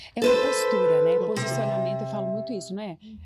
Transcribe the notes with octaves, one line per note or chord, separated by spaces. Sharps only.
A4 B4 C5
C3